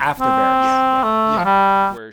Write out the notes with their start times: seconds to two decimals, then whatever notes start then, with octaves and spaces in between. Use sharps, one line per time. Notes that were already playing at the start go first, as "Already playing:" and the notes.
0.20 C4
1.03 A3
1.38 F3
1.45 G3